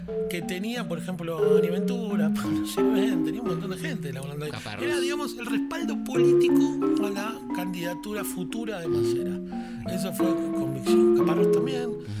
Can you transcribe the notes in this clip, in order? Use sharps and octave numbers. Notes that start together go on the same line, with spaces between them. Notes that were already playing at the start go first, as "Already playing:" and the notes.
Already playing: F3
G3 A4
A#3
F3
D3
G#4
F#3 A4
F#3
G#3
D#4
C4 G4
D#4
E3 F#4
E3
D#3
B3
A#3 F4
D4
C#4
A3
D3 F4
C#4
D#4 G4
B3
D4
D4
C4 F#4
D#4
C4 F4
F#3
A#3
G3
G3 E4
G3
A3 F4
F3 E4
G#4
D3
B3